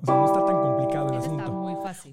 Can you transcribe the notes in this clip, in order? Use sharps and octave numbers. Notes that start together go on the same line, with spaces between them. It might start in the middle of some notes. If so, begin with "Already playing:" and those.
G3 E4 D6